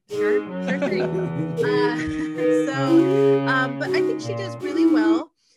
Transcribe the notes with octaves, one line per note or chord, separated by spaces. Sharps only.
G#2 G#3 G#4
F#2 F#3
E2 E3 F#4
A#4
D#3 G#4
D#3 B4
C#3
E4
F#4
G#4
G#2 F#4
A#2
G#2 F#4
E4
D#4
E4